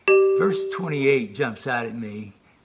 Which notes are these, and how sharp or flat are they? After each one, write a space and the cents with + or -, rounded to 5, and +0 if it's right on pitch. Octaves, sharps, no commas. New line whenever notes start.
G4 -20 D5 +45